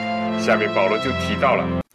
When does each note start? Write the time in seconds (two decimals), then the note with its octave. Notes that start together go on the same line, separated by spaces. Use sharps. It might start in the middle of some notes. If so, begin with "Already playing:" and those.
Already playing: A2 F3 A3 F5
0.31 E5
1.01 F2 C3 G3 C4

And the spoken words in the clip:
下面保罗就提到了，